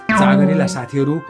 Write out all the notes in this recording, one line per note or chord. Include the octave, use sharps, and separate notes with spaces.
A3
G3
F#3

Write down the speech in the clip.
जागरिला साथीहरू